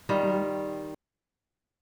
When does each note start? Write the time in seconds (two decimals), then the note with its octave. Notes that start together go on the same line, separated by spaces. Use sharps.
0.09 D#3 G3 F4